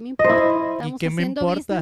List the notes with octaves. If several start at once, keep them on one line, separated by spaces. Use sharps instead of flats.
D#5
C5
E4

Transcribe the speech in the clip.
me importa? Estamos qué me haciendo importa?